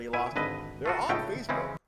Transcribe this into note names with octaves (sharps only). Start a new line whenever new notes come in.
A#2 E4 G#5
G#1 D3 B4 D#5
A3 F4 F#4
C#2 A2 A3 D#4 G5
C#3 E3 G#3 C4 C#4